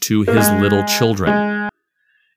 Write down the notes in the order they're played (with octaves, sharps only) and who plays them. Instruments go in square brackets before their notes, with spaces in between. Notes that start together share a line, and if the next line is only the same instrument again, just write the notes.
[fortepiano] A#3
G#3
G#3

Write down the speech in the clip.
to his little children.